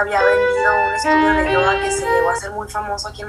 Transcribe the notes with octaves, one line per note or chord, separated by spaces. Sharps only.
B4
A5
D#4
G4
A#4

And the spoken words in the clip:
había vendido un estudio de yoga que se llegó a ser muy famoso aquí en